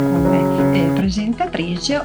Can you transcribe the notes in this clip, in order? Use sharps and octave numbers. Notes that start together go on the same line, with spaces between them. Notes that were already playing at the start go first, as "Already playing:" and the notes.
Already playing: C#3
F#3
C#3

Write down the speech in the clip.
come eh, presentatrice,